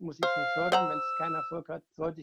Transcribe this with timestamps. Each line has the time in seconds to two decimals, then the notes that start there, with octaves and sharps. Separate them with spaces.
0.23 C5 F5
0.72 C5 F#5 A#5 E6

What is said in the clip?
muss ich es nicht fördern. Wenn es keinen Erfolg hat, sollte